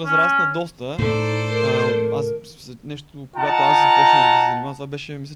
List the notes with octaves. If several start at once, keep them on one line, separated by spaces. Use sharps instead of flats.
C#4
A2 A3 D#4 A4 C5 D5
A#4
D#4 F4 F#5 G5 A5 A#5